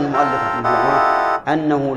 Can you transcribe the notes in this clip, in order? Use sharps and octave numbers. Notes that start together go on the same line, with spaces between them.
F4 A4 F5 G5 A#5 E6
E4 F4 G4 A4 D#5 F#5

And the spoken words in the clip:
المؤلف رحمه الله أنه